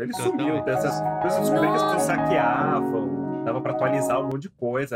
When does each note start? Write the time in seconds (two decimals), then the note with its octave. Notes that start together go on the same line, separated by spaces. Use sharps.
0.13 F#3 D#4 F#5 A#5
0.44 D#5 G#5
0.69 D#5
0.75 D#3 G#3 D#4 C#5 F#5
0.90 D#5 G#5
1.05 F#5 A#5
1.21 D#5 G#5
1.30 C#5
1.36 D#3 G#3 D#4 D#5
1.51 C#5 F#5
1.67 D#5 G#5
1.82 D#5 G#5
1.98 D#3 A#3 C#4 C#5 F#5
2.18 D#5 G#5
2.38 F#5 A#5
2.59 C#3 F#3 A#3 C#4
3.20 F#3 D#4
3.65 D#5
3.73 F#5
3.81 C#3 F#3 C#4 D#5 G#5
3.95 A#5
4.02 D#5 G#5